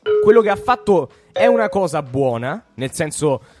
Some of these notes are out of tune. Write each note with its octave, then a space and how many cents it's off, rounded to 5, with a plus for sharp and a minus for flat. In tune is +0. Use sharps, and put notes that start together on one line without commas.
G#4 +20
C#5 -40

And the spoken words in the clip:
quello che ha fatto è una cosa buona, nel senso.